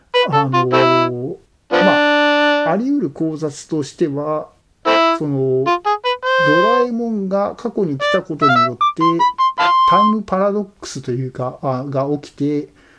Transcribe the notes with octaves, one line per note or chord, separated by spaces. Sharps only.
B4
A4
F4
A3 C4 E4
F3 B3 D4
A3 C4 E4
F4
G#4
B4
C5
D5
E5
F5
E5
D6
C6
B5
C6
F5 A5 C6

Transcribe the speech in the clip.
あのまああり得る考察としてはそのドラえもんが過去に来たことによってタイムパラドックスというかあが起きて